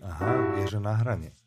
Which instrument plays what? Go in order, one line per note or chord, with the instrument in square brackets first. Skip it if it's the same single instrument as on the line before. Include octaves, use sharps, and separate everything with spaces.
[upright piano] G2 F#4
E4
F#4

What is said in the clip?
Aha, je že na hraně.